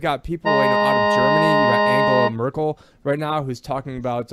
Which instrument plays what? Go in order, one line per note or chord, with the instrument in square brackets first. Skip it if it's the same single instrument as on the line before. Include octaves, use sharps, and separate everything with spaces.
[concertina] G#3 A#5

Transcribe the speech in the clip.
got people you know out of Germany. You got Angela Merkel right now who's talking about.